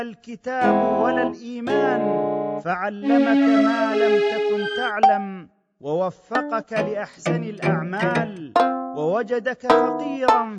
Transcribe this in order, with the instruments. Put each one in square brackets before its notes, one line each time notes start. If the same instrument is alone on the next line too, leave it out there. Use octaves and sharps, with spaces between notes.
[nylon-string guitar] E2 G#3 F#5 [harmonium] C4 E4
[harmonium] D3 G#3 [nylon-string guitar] F4 G#4
[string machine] C#4
E5
G#4
G6
[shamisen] G5
D4
[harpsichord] A3 B3 C#4 F4
E3 F3 A#3 D4 D#4
F#2 E3 G3 A#3 C4 F4
F2 F#3 A#5 B5
A3 D#4 G#4 A4 B4
[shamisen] C4 F4
D#3 B3 E4
A4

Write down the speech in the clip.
الكتاب ولا الإيمان فعلمك ما لم تكن تعلم. ووفقك لأحسن الأعمال ووجدك فقيرا